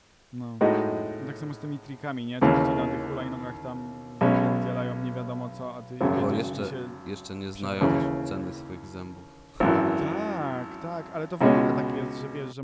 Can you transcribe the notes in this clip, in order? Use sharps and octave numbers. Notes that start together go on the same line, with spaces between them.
A2 G#3 D#4 F#4
D#2 C#3 E3
B1 B2 G#3 C#4
G#1 F#2 C#3
D#2 C#3 E3
G#1 F#2 E3
C#2 B2 G#3 C#4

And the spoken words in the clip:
No. no. No tak samo z tymi trikami, nie? Te dzieci tam tych hulajnogach tam wypierdzielają nie wiadomo co, a ty jedziesz Bo jeszcze- i się... Jeszcze nie znają ceny swoich zębów. Tak, tak, ale to w ogóle tak jest, że wiesz, że